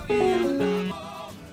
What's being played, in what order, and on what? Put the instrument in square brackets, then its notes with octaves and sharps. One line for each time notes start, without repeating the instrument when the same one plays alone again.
[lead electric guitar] B3 [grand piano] G#4
[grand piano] F#4
[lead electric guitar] A#3
[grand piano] F4
C#4
[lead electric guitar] F#3 [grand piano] G#4